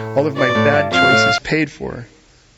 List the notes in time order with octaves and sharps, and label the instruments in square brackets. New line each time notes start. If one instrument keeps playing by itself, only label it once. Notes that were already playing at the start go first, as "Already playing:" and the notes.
Already playing: [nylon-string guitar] A2
[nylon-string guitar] B2 [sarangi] D5
[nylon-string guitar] B2
A2
G2
[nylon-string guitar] F2 [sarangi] F5
[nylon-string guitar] B2
A2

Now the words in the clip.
All of my bad choices paid for